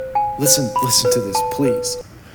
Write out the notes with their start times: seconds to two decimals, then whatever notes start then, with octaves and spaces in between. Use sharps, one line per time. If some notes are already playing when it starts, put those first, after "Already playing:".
Already playing: C5
0.15 G#5
0.46 C5
0.76 B5
1.05 B4
1.35 A5
1.65 B4